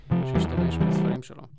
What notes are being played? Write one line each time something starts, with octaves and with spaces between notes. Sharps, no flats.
C3 F3
E2 E3 G3
E2 F3
C#3 E3 G3